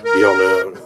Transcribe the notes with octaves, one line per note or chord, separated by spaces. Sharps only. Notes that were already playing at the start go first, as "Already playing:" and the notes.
A#4